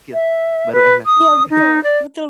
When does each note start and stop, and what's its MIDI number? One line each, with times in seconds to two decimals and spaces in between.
0.13 0.69 76
0.72 0.93 71
1.05 1.43 87
1.50 1.82 63
1.83 1.97 74